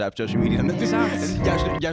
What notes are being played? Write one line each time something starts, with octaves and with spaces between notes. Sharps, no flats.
G2 B2 D3 D#3 F3 G3
F#2 D4 F4 D#5
D#3 C#4 F#4 A#4 C5 E5